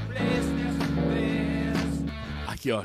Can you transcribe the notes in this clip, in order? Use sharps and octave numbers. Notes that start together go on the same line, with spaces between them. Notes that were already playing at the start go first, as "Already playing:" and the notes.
E3 G3 A#3 C#4
E3 G3 A#3 C#4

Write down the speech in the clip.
Aqui, ó.